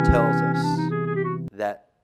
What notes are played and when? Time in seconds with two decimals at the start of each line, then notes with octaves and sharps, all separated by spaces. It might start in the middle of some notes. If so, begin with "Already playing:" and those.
Already playing: C3 E3 G3 B3 C#4 E4
0.53 C#4
0.63 D4
0.77 D#4
0.91 G#4
1.06 G#4
1.15 G4
1.24 F#4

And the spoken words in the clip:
tells us that